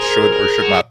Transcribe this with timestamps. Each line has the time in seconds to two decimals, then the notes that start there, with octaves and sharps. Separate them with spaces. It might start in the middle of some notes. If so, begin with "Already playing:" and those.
Already playing: G#4 A#4 C5
0.32 A#4
0.62 F#4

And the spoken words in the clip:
should or should not